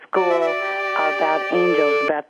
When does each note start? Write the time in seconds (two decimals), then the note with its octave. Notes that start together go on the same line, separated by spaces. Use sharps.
0.14 F#4 D5
0.30 E5
0.41 E5
0.46 D5
0.61 G4
1.53 A4 D5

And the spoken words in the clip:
school about angels, about